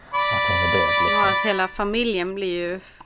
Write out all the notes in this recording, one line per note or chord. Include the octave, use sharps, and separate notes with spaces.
D5 B5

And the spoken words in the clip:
Att hon är död liksom. Och att hela familjen blir ju